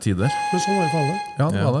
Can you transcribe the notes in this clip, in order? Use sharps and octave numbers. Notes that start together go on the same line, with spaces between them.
G#5 C7